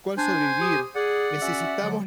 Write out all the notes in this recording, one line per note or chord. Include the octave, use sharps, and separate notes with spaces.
D4 C5 G#5
G4 D#6
G#4 D5 F#5
C#4 F#4 E5
D3 F3 F#3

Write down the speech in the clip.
cual sobrevivir. Necesitamos